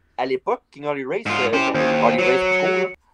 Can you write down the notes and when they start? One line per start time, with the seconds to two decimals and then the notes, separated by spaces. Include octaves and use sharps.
1.26 G#2 F4
1.54 C#4 E4 G4 C5
1.75 D#2 C5
2.19 F#3
2.52 C#7